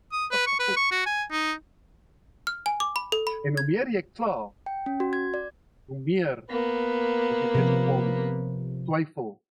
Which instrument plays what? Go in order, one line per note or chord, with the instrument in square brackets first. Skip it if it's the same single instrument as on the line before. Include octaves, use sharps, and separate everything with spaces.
[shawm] D#6
B4
C#6
B4
C#6
F#4
G#5
D#4
[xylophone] F6
G#5
D6
B5
A4
B5
G#6
[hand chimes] G5
C#4
F#4
G#6
D5
[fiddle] A#3 B3
[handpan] C3 F3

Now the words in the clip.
as van God. En hoe meer jy kla, hoe meer is jy besig om twyfel